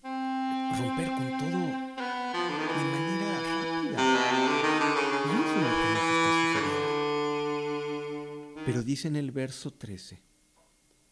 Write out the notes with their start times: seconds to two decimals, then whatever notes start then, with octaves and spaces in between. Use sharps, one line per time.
0.04 C4
1.97 C4
2.01 B3
2.34 F3
2.50 D3
2.58 D#3
2.67 E3
3.97 C3
4.15 B2
4.31 C3
4.47 D3
4.63 D#3
4.80 D3
4.96 C#3
5.12 C#3
5.29 D#3
5.62 E3
5.95 E3
6.55 C#3
6.60 D3
8.56 D#3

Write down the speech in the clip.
romper con todo de manera rápida. Y eso es lo que nos está sucediendo. Pero dice en el verso 13,